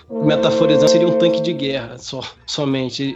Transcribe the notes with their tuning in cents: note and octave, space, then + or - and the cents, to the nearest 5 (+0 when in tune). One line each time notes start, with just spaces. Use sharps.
A3 +40 E4 -40 C5 +0